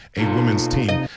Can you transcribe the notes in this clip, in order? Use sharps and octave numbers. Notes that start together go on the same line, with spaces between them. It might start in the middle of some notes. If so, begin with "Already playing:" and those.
B2 A#3 D#4 F4 A4
C3 D#4 D#5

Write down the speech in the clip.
a women's team,